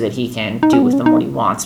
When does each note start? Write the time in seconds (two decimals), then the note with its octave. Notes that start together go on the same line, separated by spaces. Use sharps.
0.63 D#4
0.73 C#4
0.83 B3
0.93 C#4
1.06 D#4